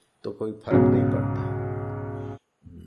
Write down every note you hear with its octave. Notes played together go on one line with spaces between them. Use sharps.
B1 G#2 C#3 F#3